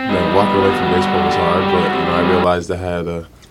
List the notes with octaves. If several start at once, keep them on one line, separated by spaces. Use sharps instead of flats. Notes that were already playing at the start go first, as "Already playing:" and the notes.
Already playing: C4
G3 D#4
B3
F4
G3 F#4
D3 F#4
G3 G4
G3 F#4
G4
F#4
G3 C4
C4
G3 C#4